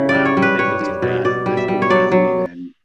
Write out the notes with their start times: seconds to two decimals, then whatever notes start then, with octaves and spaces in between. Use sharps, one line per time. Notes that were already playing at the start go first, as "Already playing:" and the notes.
Already playing: C#3 E4
0.09 D5
0.14 G3
0.25 C#5
0.37 G3
0.42 B4
0.59 G3 C#5
0.80 G3
1.02 B2
1.25 B2 D5
1.46 G3
1.57 E5
1.68 G3
1.82 C#5
1.90 F#3 D5
2.12 F#3